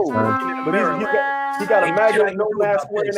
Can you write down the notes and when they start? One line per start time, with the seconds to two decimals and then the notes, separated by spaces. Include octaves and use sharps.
0.09 B3
0.24 C4
0.40 C4
1.02 C#4
1.58 D4
1.65 C#4